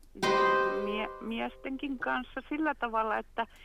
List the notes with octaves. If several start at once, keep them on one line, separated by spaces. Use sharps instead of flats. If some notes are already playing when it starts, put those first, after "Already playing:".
G4 B4 C5 D#5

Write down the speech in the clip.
mie- miestenkin kanssa sillä tavalla, että